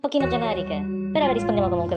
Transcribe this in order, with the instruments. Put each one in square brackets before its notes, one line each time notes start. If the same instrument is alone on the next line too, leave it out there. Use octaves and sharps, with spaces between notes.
[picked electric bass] E2 E3 [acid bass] F#4 [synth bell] C#5
[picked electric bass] G3
[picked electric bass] A1 G#3 [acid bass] F4
[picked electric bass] F#2 A#2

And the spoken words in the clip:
pochino generiche, però le rispondiamo comunque